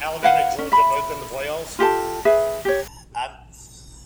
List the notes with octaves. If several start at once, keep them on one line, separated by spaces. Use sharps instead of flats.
B4 F5 F#5
C#4
E5 B5
F4 G4 A4 A5
G#4 B4 E5
G4 C#5